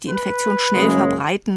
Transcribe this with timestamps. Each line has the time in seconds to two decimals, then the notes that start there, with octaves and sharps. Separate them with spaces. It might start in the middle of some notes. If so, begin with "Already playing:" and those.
0.10 B4
0.71 F#1 F#2 C#3 G#3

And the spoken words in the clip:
die Infektion schnell verbreiten.